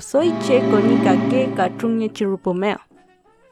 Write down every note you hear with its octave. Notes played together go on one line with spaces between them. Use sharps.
A#2 C#3 G#3 C#4 E4 G4